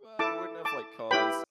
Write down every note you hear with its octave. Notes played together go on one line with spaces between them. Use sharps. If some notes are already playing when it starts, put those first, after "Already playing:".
E4 A4 A5 D6
A5 D6
E4 G4 B4 G5 B5